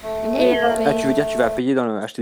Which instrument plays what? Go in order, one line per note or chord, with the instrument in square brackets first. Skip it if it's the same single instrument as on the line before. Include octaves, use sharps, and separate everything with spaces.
[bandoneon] A3